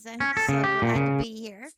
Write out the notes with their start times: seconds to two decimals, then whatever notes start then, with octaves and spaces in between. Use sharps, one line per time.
0.20 C#4
0.37 A4
0.49 C#3
0.64 G4
0.82 A#2
0.96 C#3